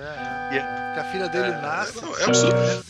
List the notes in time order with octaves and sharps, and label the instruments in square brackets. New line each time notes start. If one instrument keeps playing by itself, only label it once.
[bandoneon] B3 G5
[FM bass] B2 [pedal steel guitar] F#3 D5 F6 [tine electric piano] A#4 [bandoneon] F#5 C#6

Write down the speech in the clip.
é, é, E é- é. Porque a filha dele É, nasce, não, é ela absurdo. cresce.